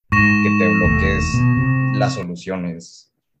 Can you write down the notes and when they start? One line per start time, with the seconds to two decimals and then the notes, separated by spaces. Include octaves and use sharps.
0.12 G#2 C#6 A#6 E7
0.83 E1 D#2 A3
1.34 B2
1.57 C3